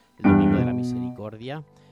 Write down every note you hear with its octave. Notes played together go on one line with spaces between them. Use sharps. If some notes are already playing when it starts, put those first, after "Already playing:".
E2 G2 G3 D7
B2